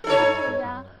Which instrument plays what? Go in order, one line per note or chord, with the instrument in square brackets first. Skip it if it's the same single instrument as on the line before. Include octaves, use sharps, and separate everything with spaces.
[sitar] A4
D#4
C#5